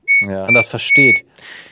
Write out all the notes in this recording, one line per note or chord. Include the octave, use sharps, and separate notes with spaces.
C#7
D7
C#7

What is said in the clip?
Ja. anders versteht.